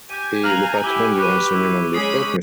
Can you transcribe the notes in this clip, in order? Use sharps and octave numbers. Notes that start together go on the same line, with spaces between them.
G4 G#5 G6 D#7
F5 A#5 F6 F#6 F#7
E4 G4 D6 G7
B4 C#6 D6 D#7
E4 F#6
G#3 C#4 B5 D#6 C7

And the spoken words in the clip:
et le patron du renseignement de l'époque, M.